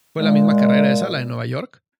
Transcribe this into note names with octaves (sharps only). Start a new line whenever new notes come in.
A#2 G#3